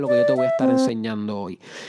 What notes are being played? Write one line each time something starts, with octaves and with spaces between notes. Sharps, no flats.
D5
E5
C4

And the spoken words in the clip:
lo que yo te voy a estar enseñando hoy.